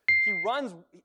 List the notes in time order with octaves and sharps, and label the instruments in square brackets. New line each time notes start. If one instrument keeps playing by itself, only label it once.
[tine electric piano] C7